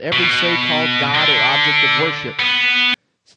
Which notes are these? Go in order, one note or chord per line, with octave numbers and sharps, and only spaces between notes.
B2
D3 D4
B3